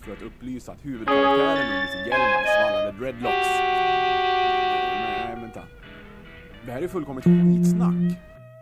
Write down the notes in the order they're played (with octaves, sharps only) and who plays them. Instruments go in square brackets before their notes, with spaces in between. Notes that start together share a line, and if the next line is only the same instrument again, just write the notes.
[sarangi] C#4 [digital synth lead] G#4
[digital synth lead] A6
[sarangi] C5 [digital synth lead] G#5
[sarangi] D#5
[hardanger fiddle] F#4 G4
[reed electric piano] F3